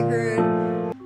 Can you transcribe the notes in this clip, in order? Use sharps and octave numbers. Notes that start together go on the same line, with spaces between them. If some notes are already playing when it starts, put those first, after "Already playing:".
Already playing: A#2
F3 A3